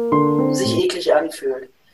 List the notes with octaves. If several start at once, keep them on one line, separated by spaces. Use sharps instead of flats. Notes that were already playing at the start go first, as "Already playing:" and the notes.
Already playing: A#3
D3 C6
C4
A2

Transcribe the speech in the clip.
sich eklig anfühlt.